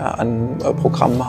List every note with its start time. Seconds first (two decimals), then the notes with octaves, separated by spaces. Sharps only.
0.13 A#3
0.21 A3
0.27 A#3
0.42 A3
0.51 E3
0.61 D3
0.69 C#3
0.80 C3
0.89 C#3
0.99 C#3